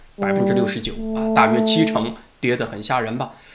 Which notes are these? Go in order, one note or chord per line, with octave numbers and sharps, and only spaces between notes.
G3
A3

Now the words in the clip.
百分之六十九啊，大约七成，跌得很吓人吧？